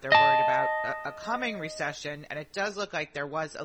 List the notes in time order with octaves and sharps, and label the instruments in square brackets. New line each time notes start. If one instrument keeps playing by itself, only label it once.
[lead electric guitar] D#5 A5